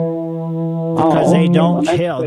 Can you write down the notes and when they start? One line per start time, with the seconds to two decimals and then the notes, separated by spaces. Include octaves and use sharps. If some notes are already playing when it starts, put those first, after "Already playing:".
Already playing: E3
1.26 F3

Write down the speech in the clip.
Oh, Because okay. they don't Well, kill.